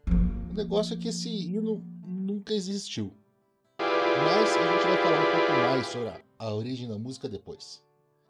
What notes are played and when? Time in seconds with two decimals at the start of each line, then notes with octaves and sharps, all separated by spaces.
0.07 F3 A#3
3.79 E4 F4 G4 G#4 B4 D5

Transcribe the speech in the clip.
O negócio é que esse hino nunca existiu. Mas a gente vai falar um pouco mais sobre a, a origem da música depois.